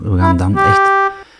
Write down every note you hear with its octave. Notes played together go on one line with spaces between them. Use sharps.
E4
G4